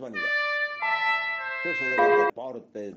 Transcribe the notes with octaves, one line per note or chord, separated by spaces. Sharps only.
D5
E5 A5
C5
F4 G#4 F5